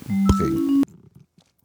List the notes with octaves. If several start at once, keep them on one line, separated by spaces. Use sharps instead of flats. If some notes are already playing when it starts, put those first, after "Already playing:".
G3
E6
E4
C#4
C#4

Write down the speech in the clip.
bringen.